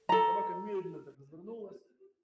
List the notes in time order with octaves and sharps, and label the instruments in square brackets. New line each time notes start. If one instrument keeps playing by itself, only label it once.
[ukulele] A4 A#5